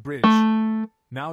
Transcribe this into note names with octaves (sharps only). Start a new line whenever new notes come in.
A3